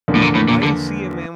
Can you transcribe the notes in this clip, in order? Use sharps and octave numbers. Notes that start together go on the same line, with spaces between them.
E2 D3 F3 A#3 D4
A2
A#2
A2
A#2
D3